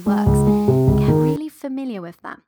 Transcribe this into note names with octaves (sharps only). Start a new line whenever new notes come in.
G#3
C#2
G#3
C3
C#2
D#3